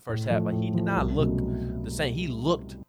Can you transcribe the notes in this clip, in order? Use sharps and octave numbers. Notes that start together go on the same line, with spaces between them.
A2
F3 A3
A2
F3 A3
C2
B2 F#3 A3 C#4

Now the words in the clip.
first half. Like he did not look the same. He looked